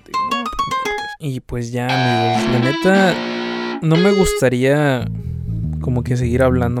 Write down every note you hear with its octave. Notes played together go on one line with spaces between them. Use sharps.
C5
C#5
D#6
C#6
C5
G#4
G#5
F#5 G#5
A3 F4
E4
A#3 D4
G#4
A1
E1
A1
D#2
B2
E1
F2